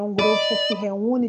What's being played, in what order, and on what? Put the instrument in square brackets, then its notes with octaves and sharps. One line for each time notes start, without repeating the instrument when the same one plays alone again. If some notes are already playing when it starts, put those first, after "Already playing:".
[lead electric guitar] D5 [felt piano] D#5 B5 D#7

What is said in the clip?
um grupo que reúne,